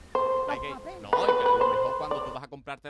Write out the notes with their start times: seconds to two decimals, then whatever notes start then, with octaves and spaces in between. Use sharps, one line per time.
0.15 C5
1.13 B4
1.28 B4
1.46 B4
1.61 C5
2.11 D5